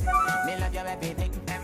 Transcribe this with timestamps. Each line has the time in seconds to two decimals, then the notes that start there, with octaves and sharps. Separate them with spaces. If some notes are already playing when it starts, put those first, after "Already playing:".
0.07 F#5
0.13 D6
0.19 E6
0.25 F#5